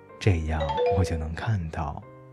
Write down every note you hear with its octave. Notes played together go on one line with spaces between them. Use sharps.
C#5
A5
B4
F5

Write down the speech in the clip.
这样我就能看到。